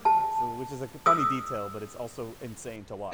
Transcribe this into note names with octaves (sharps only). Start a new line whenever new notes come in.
A5
D#6 E6